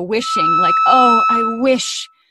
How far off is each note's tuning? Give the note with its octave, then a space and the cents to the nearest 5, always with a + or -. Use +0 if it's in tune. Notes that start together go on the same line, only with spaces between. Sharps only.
E6 -15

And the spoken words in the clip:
wishing like oh i wish